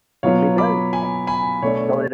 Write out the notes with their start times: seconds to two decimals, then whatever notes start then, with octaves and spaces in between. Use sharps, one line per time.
0.23 B2 F#3 B3 F4 C#5 F5
0.58 B5 D6
0.93 G#5 B5
1.27 G#5 B5
1.62 B2 A3 D4 C#5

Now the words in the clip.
You can be very sensitive. So that